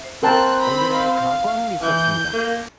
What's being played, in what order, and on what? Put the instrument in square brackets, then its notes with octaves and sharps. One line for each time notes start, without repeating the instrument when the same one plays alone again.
[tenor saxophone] C4 [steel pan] A#4 G5 A5 [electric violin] F#6
[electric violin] A#5 B5
F5
[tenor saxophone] E3 [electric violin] G6
[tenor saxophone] A#3